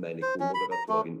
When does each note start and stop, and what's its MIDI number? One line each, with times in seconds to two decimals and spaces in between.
0.22 0.35 72
0.40 0.51 61
0.54 0.66 83
0.72 0.84 82
0.89 1.01 57